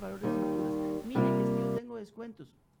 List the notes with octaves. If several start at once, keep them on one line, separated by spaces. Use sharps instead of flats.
D#2 D#3 G3
C3 G3 A#3 F4